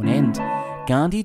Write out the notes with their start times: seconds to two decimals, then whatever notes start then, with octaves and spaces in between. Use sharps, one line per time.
0.03 D3 A3 C4 C#4 E4
0.36 B4 C#5 D#5 A5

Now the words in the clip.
an end, Gandhi